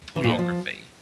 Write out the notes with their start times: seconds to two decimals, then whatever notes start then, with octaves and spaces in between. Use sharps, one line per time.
0.16 E3
0.24 A#2
0.31 F2
0.39 F3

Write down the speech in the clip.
pornography. Yeah.